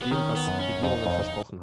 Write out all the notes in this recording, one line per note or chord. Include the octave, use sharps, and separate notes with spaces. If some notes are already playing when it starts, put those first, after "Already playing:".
B3
D#3 C#4
B3
F#2
C#4
F2 D#4
F2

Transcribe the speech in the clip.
dem, was Regierungen versprochen